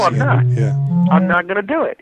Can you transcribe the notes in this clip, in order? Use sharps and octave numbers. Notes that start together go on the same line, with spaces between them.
C#3
B2
C#3
F3
F#3